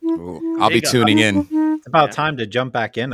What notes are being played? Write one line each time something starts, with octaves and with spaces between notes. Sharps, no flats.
E4
E4
D4
D#4
D4
D#4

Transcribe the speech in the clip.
we'll, Ooh, I'll be Big up. tuning in. It's about Yeah. time to jump back in.